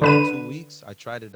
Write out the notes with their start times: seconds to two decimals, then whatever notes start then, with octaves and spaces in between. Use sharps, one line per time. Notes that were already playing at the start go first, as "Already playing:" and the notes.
0.01 D3 B4 D#7